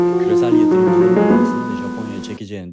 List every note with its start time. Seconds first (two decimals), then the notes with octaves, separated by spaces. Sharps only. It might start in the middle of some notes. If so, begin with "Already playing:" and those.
Already playing: F3
0.12 F#4
0.32 F4
0.52 D#4
0.71 F#3 F#4
0.87 F3 F4
1.01 F#3 F#4
1.16 G#3
1.30 A#3 B3